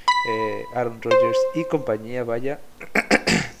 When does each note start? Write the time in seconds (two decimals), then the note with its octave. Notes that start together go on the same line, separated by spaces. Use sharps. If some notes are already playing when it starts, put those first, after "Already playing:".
0.08 B5 B6
1.11 C5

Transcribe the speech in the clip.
eh, Aaron Rodgers y compañía, vaya.